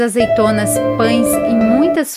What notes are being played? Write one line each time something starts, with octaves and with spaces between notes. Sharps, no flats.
A2 E5
A2
D5
D4
C5
A2
D4 D5
G#3 D5
E5
G#3
E5
D4